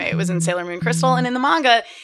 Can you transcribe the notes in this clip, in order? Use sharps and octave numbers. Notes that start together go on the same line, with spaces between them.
E3
F3
E3
E3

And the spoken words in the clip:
It was in Sailor Moon Crystal and in the manga.